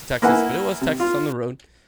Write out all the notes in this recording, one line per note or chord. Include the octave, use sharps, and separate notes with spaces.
A#3 E4 B4 F#5 G#5
C3
F4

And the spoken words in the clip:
to Texas, but it was Texas on the road.